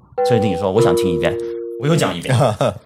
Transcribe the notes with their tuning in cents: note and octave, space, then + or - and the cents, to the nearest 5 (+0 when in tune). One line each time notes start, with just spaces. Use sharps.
B4 +0 G5 -15
F4 +0 A#4 +0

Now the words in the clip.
测试经理说我想听一遍，我又讲一遍。